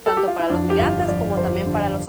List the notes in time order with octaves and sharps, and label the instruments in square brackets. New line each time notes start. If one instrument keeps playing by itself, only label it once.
[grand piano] A4
G4
F4
E4
F2 D4
G4
G1 F4
F2 D5
F2 C5
D3